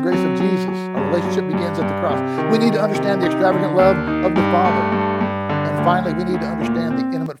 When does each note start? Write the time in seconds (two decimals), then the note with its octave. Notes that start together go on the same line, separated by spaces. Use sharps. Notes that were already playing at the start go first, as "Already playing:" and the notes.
Already playing: C4
0.12 F#3
0.40 F#3
0.68 F#3
0.97 G2
1.25 F#3
1.53 G2
1.82 G2
2.10 C3
2.38 D#3
2.66 D#3
2.94 C3
3.23 D#4
3.52 D3
3.79 D#2
4.07 D#4
4.36 G2
4.65 A3
4.92 G2
5.21 G2
5.49 D3
5.78 D2
6.05 D2
6.34 D2
6.61 A#2
6.90 C4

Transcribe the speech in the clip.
grace of Jesus. Our relationship begins at the cross. We need to understand the extravagant love of the Father. And finally, we need to understand the intimate